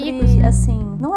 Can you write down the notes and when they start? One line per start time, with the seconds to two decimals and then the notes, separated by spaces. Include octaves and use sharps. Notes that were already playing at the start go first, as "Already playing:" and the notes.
0.21 A#1 F#3
0.81 D#3